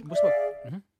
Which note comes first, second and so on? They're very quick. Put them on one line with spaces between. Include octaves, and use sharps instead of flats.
E5 D5 F5 G#4